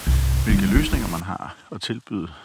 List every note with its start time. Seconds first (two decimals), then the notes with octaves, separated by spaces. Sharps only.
0.07 C2 G#2
0.50 C#3 G3
0.76 D#4
0.93 E4